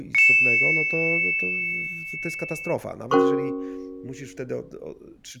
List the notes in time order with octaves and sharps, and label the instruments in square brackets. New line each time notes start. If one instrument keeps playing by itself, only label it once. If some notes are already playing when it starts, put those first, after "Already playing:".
[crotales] C#7 E7
[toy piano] C#4 F#4 A#4 C5 C#6